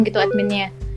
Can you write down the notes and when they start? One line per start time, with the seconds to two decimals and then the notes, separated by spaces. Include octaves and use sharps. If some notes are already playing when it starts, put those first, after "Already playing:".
0.17 A4
0.24 G4
0.31 B4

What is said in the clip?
gitu adminnya.